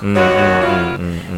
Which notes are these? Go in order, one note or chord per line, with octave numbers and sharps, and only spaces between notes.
D#2 F#4 C#5
E4 F4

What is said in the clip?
嗯嗯嗯嗯嗯。